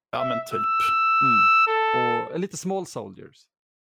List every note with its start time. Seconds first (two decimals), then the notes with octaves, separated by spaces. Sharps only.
0.18 E5
0.53 E6
1.67 A4